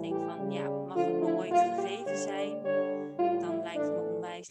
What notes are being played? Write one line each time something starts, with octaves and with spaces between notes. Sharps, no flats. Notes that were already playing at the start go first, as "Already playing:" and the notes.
Already playing: A2 E3 G3
G4
C#3 G3
D3 F3 A3 F4
E4
A#2 G3 F4
G4
D3 G3 C#5
D5
D3 G3 C#5
A2 G3 F4
E4
A2 E3 A3 D4